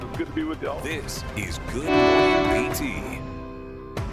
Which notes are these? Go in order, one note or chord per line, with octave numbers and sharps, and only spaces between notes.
D4 E4 F#4 D5